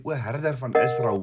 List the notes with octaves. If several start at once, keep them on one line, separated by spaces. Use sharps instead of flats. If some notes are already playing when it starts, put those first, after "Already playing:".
A#4 D#5 F#5